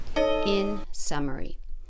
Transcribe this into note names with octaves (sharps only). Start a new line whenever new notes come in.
D#4 A4 C#5 D#5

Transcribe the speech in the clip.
In summary,